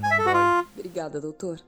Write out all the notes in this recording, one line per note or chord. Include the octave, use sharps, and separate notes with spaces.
G#5
E5
A4
F#4
F4